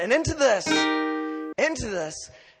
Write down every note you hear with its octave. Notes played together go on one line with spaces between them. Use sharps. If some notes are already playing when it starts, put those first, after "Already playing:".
D#4 G4 A#4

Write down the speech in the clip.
And into this, into this,